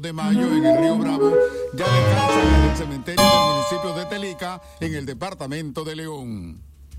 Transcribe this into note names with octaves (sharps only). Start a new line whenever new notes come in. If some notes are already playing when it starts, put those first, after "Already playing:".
G#3
B3
D#4
E5
E4
A3
C#4
G#4
B4
B2 C5 C#6
G#2
C#5 G#5 C#6
D#4 A4
C#2 D#4
D5 G#5 C6